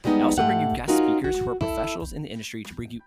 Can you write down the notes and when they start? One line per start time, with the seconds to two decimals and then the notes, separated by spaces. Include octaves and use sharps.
0.05 G3 G#3 B3 D#4
0.38 G#2 A3 G4 F#5
0.88 C#4 D#4 F4 F#4 A#4
1.24 F#4
1.61 E4 A4